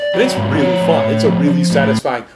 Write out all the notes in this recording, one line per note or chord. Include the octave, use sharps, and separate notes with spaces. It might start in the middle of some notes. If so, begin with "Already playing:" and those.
Already playing: D5
F#3
G#2
F3 C#5
A2
A2
F3
F3
A2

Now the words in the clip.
And it's really fun. It's a really satisfying.